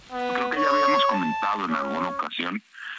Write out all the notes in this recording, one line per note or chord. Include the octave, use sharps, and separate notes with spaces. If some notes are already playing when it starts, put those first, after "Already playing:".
B3
C#5
A5
C#4